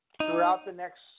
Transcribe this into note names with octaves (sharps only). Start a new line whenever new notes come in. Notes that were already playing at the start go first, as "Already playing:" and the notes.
D#4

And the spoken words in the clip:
throughout the next